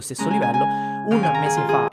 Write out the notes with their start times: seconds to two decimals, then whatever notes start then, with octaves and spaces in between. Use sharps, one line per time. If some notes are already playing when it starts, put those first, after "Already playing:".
0.18 C#3 G#3 C#4 A#5
0.31 G#5
0.42 G#5
0.54 G#5
1.11 G#2 D#3 C#4 F5
1.23 G#5
1.34 A#5
1.46 G#4
1.57 F4
1.69 G#4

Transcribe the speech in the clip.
stesso livello, un mese fa